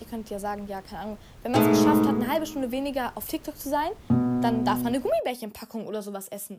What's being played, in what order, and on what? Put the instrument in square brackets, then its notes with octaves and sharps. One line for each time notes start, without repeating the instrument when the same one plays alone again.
[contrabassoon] G#2 [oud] B2 G#3 A3
[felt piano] B2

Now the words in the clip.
Ihr könnt ja sagen, ja, keine Ahnung, wenn man es geschafft hat, eine halbe Stunde weniger auf TikTok zu sein, dann darf man eine Gummibärchenpackung oder sowas essen.